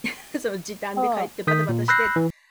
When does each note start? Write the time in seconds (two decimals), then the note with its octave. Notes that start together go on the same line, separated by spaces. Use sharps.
1.47 D#3 D#6 G6 B6
1.69 A#2
1.88 B5 E6 F#6 G6 A#6 C7
2.16 E3